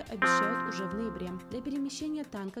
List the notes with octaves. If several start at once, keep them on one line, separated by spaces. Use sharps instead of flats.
F3 C4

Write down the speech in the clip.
обещают уже в ноябре. Для перемещения танка,